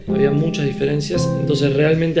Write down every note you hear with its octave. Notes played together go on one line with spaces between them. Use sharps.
F3 G#3 G4
C3 E3 C4 C5